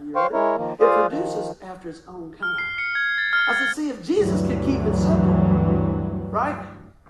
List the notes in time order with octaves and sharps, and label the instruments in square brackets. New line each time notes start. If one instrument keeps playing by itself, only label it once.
[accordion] C5 F5 G5 C6 C#6
G#3 E4 A#4 C#5
D#3 F3 A#3
F4 G#4 C5 D5 F5 D#6
D#3 F3
[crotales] F6
C7
C#7
G#6
A6
F6
G#6
[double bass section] D2 G2 E3 F#3